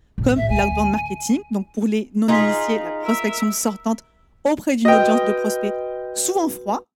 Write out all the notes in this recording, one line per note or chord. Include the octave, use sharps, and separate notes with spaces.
A#1 A2
E5
D2 G#5
D#4 F4 G#4 A#5 C6 B6
A#4 E5
F#4 B4 D#5 G5